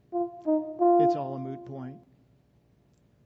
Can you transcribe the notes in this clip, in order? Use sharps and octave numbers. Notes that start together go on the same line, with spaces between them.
F4
D#4
F4